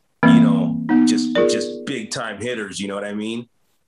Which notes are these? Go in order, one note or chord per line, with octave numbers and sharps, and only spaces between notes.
E3 G3 A#3 C4
B3 D#4
F4 G#4 A#4 D5